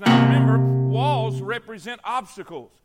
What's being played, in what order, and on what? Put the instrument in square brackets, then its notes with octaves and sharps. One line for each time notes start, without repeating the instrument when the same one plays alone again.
[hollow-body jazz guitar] C3 A#3 F#5